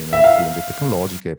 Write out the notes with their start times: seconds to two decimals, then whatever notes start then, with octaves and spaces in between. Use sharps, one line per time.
0.13 E5
0.24 F5